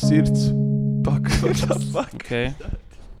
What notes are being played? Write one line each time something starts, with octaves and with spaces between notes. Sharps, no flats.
C#3 G#3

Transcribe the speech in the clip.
sirds. Pak, Okay.